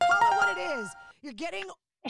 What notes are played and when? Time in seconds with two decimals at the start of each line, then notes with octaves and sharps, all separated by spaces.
0.01 F5
0.11 F6
0.21 A#5
0.32 G5
0.42 F6